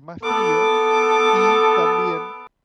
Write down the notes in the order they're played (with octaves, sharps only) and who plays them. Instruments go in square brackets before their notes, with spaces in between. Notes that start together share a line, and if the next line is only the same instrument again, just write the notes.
[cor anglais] B3 [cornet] A4 [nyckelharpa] D6